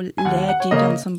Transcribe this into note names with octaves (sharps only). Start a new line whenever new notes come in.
G#5
D#2 F#5
F#5
C#5
C#3 A#3 C#4 D#5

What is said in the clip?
lädt die dann zum